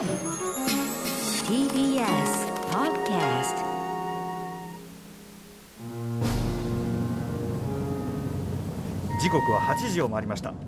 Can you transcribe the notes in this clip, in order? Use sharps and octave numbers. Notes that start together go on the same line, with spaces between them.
D5
E4
F#4
C4
C#4
G#3 C#4 D4 F#4 A#5
G#4 F5
A#2
C#3
A2 A#5